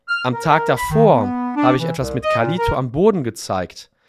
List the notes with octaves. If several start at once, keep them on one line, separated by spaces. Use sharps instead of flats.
F6
A#4
A#4
B5
D#3
B3
D4
E3
C2
D#5
A#2
A#4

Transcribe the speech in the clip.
am Tag davor habe ich etwas mit Kalito am Boden gezeigt.